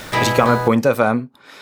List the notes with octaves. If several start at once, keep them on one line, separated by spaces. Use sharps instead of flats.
B2 E4 G#4
B3